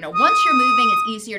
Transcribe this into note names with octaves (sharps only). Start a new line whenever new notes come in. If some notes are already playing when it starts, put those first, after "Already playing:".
D#6